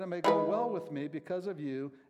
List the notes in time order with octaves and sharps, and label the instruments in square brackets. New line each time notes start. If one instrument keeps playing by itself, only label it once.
[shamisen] E3 G#3 B4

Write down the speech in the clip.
it may go well with me because of you,